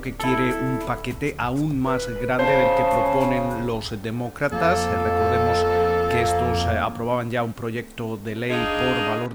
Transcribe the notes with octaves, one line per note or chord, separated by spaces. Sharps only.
E4 A4
B4
C#3 C5 A5
F2 A#3 A4
D4 D#4 F4 G#4 D#5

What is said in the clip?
que quiere un paquete aún más grande del que proponen los demócratas. Recordemos que estos eh, aprobaban ya un proyecto de ley por valor